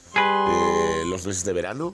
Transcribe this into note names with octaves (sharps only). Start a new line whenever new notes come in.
G3 G#4 B4 C6